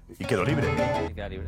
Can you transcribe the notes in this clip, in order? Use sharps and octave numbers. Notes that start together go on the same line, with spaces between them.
C#4
A#2 C#3
D3 G#4 A4
C4 D4
E4 G#4